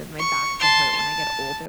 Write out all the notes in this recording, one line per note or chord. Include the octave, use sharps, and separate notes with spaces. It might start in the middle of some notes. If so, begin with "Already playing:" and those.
C#6
A5 C6
A5